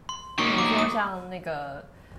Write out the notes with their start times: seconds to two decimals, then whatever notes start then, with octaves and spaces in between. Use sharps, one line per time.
0.09 C6
0.38 F#3 A#3 D#4 C#6
0.58 D6
0.78 D#6